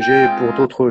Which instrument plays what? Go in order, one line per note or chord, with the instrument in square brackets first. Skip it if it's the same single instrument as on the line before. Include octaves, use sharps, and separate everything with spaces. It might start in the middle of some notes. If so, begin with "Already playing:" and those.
Already playing: [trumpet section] G5
G#3 C4 F4